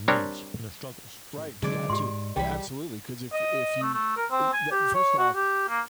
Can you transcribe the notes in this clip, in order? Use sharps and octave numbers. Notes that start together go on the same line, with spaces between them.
G3 C4 D4 A#4 C#5
D3 F#3 G#3 D5
G#2 G4 C6
C2 E3 G3 G5 B5
D#5
A3
A3
A#4
C4
G#5
G4
C#5
F#4
G4
A#3